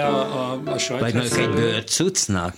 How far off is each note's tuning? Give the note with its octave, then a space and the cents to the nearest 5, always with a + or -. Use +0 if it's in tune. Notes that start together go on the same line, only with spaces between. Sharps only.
G#3 +10 D4 -10 A4 +0
F#4 +20 E5 +5
D3 +30 F3 +0